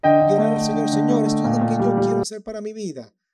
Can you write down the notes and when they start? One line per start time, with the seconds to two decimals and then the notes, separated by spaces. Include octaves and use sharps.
0.03 D3 D#5 G5
0.21 D3
0.38 A3
0.57 A3
0.73 D3
0.92 D3
1.09 A3
1.26 A3
1.44 A#2
1.61 A#2
1.79 G3
1.97 G3